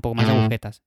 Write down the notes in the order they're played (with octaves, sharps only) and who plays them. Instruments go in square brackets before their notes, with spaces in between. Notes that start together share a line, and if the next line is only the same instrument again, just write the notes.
[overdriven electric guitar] A2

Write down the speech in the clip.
poco más de agujetas.